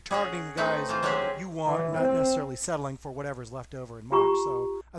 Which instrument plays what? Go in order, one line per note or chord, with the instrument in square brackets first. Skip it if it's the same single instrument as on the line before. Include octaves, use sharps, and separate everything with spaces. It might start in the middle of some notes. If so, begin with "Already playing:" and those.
[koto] C#4 F#4 G#4
A3 C4 D#4 B4
E3 F4 C5
F#3 G#3 C4 C#4 G4 G#4
[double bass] E3
C4
[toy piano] F4 G4 A#5 C#6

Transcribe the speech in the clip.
targeting the guys that you want, and not necessarily settling for whatever's left over in March. So I